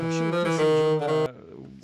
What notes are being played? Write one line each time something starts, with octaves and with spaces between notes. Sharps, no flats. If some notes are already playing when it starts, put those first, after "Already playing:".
Already playing: E3
F3
E3
D#3
D3
D#3